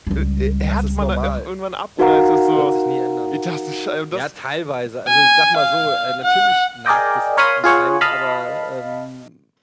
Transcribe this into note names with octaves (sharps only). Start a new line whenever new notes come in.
C#2 G3
D#4 F#4 A#4 F5 F#5 A#5
G#5
F5
F#5
G#4 A#4 D5 D#5 G5
A#4 C#5 F5 B5 C6 D#6
F4 G#4 C#5 F#5
D#5 F5 A5 B5